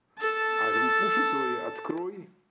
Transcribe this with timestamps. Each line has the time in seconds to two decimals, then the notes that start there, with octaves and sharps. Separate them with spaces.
0.19 A4 A5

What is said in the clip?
А уши свои открой,